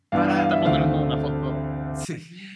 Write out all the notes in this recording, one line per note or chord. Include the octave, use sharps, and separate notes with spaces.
G2 E3 B3 D4 F5
F5
E5
D2 D3 A3 C4 F5